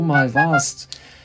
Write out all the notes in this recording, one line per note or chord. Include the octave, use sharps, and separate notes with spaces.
F#5
G#5
F5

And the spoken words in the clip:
mal warst,